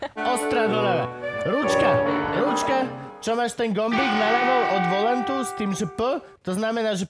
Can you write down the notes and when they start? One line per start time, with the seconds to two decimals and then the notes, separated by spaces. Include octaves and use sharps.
0.17 A3 D4 A4 F#5
0.66 B2 F#4
1.23 D5
1.62 G2 A#2 C#3 F3 C#5
2.05 D3 D#3 A#3 D4 A4 B4
2.46 G3 A#3 C4 G#4
3.93 G4 F#5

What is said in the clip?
ostrá doľava. Ručka, ručka, čo máš ten gombík naľavo od volantu s tým, že P, to znamená, že